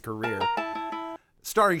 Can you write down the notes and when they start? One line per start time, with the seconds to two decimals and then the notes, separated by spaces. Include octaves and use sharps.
0.23 A#4 A5
0.40 A#4 A#5
0.57 E4 A5
0.75 E4
0.92 E4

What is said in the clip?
career. Starring